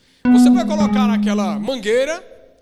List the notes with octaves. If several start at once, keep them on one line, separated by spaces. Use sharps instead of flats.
B3
G#3
G#3